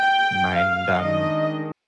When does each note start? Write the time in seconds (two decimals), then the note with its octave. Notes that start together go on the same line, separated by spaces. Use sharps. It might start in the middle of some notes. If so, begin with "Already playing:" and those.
Already playing: G5
0.56 F5
1.01 D#3 G#3 D4 D#5